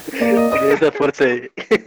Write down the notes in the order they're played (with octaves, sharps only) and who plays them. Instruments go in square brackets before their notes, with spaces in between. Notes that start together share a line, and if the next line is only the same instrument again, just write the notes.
[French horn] A#3 [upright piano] D5
[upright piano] D#5
D#5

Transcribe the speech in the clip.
Te dei essa força aí.